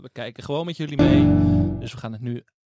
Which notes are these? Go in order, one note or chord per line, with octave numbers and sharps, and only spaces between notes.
F#1 A#2 E3 D4